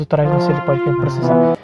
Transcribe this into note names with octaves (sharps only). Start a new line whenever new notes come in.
F3 F4
F4
F4
C3
E3 B3